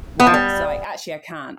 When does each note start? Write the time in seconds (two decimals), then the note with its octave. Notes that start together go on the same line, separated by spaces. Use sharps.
0.20 B3
0.27 F3
0.34 G3